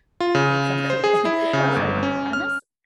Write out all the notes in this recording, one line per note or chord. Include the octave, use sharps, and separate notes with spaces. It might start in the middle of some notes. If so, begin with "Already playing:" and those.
F4
C#3
C5
G#4
E4
C#3
G1
C#4
F6